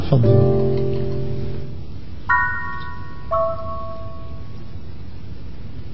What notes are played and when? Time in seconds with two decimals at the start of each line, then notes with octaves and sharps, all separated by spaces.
0.23 C3 A3 D#4 F4 G4 D5
2.29 B5 C#6 F6 F#6 A#6
3.31 E5 C#6 E6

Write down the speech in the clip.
تفضلوا.